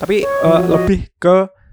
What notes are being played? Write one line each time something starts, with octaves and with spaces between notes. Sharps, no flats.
C#5
F3
F#4
D#5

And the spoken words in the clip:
tapi eh, lebih ke